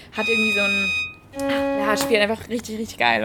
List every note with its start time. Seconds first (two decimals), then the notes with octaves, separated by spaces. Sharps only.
0.19 D#6
1.37 C#4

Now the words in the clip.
hat irgendwie so ein. Ach, ja, spielt einfach richtig, richtig geil.